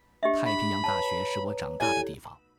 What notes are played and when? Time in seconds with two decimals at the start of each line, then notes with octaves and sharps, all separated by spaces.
0.23 D4 G4 D#5 E5
0.45 B5
0.84 B4 C#5 A5 A#5
1.80 E4 G4 A4 C#5 D5 G#5